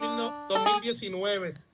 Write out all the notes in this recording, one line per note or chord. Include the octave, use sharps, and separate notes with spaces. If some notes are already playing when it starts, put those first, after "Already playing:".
Already playing: D4
A4
G#4